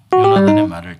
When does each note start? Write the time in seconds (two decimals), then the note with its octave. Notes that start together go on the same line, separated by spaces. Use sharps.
0.13 F#4
0.24 G4
0.36 G3
0.48 D#4